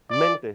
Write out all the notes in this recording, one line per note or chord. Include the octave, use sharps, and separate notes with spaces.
D5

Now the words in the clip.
mente